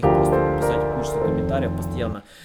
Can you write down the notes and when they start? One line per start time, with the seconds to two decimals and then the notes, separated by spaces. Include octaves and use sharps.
0.03 D2 D3 F3 G4 A#4
0.32 A4 C5
0.62 A#4 D5
0.92 A#4 D5
1.13 A#4
1.21 F1 F2 D#3 A4 C5